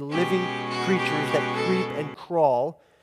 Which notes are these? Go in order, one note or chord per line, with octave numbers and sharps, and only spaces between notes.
B2 G#3 C#4 G4
F#4
G4
G4
A4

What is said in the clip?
living creatures that creep and crawl